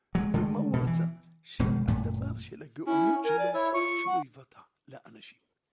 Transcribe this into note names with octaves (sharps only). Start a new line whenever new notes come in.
F#3 G#3
D3 D#3 G#3 A3
B2
E3
F1 B2 D#3 G#3
G1 F#2 A#2 A3
C#4 E4
A#4 G#5
D5
E4 C#5
F4 C#6
F#5